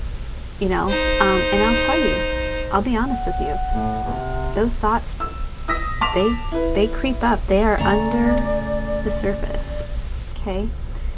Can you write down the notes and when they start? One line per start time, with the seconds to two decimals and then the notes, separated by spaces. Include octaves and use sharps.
0.88 D#4 C5
3.06 F#5
3.73 A2
4.05 C3
5.20 E6
5.68 D#6 E6 A#6 B6
6.01 A5 D6 B6 F7
6.52 E4 B4
7.78 C#3 A3 D5 A#5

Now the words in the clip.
You know, um, and I'll tell you, I'll be honest with you. Those thoughts, they they creep up. They are under the surface. Okay?